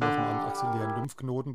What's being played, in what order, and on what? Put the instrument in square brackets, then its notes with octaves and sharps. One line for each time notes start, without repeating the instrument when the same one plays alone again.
[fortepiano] D3 [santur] D4
[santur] G3
A4
G3
A#4
E4